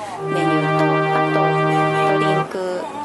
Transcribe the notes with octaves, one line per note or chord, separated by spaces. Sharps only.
D#3 G4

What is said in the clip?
メニューとあとドリンク